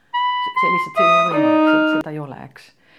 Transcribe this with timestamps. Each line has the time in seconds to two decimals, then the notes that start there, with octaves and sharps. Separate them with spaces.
0.14 B5
0.56 C6
0.97 E5 D#6
1.33 D#4 D5
1.67 F6